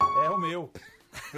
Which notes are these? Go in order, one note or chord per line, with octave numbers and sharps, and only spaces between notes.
C#6